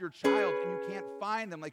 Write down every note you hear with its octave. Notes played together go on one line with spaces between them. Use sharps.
C#4 G#4 B4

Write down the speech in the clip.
your child and you can't find them, like